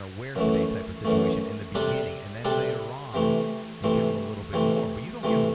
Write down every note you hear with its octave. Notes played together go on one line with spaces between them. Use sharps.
F#2 E3 A3
F#2 E3 A3
C3 G3 D4 A4
C3 G3 D4 A4
C3 E3 A3
C3 E3 A3
C3 E3 A3
C3 E3 A3